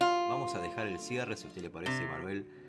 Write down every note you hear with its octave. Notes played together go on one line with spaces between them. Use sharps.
F4
C3